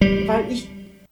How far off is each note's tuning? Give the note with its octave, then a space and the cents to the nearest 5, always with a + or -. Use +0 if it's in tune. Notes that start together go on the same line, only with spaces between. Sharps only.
G3 +0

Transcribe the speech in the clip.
weil ich